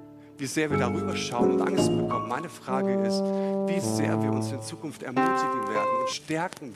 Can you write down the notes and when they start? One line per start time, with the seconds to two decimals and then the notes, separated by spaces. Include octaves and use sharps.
0.70 G1 G#4 E6 C#7
1.39 F#3 G#3 C#4 F#4 G#4 B4
1.77 A1 A#2 F4 D#5 F7
2.11 C#6
2.70 G3
3.82 A2
5.16 C4 G4
5.75 C5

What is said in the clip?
wie sehr wir darüber schauen und Angst bekommen. Meine Frage ist, wie sehr wir uns in Zukunft ermutigen werden und stärken